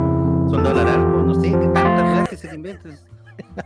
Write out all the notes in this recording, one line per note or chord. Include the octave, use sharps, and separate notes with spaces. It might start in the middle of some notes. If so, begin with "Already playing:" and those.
Already playing: F2 C#3 E4
F2
E2 A4
G4
F4
G4
E3
F2
F3
G4
A3 F4